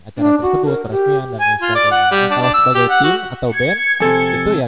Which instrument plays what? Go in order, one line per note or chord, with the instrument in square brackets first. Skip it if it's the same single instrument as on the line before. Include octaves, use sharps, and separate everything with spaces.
[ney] D4
F#4
A#4
G4
[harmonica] G#5
F4
D5
F#5
G3
D4
D4
E6
G4
F#5
F#4
[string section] G#6 C#7
[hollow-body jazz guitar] F2 C3 [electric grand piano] A4 G#5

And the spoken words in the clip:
acara tersebut, peresmian dan lain sebagainya. Nah, kalau sebagai tim atau band itu ya